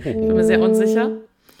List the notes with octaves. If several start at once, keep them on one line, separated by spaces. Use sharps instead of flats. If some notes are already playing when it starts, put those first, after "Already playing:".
A3